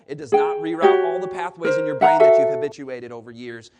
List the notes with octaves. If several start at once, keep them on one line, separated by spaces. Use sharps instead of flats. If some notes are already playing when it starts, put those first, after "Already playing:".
G#4 G5
F#4 G4 C#5
A#4 C5
E5 F#5 A5 A#5
F#4 A4 E5